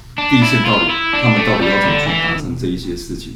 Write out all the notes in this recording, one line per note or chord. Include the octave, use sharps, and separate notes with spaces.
D4
E4
F4
E4
D4
A3
G3
D3
E3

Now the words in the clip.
第一线到底他们到底要怎么去达成这一些事情？